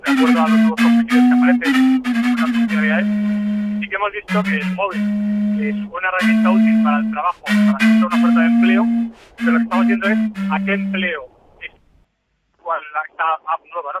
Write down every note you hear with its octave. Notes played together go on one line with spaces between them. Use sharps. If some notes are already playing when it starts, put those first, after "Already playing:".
C#4
C4
B3
A#3
A3
A#3
B3
C#4
C4
B3
A#3
B3
A#3
B3
A#3
G#3
F#3
G3
F#3
G#3
A3
G#3
A3
A#3
A#3
A#3
A3
G3